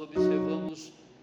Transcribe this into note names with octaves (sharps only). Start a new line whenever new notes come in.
F#3 D#4 F#4